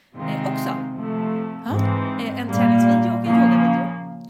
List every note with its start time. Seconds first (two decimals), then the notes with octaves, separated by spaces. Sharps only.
0.15 C3 D#3 G#3 C4 F4
0.93 C3 F3 A3
1.70 G#2 E3 G#3 C4
2.47 A#2 G3 A#3
3.24 C#3 F3 A#3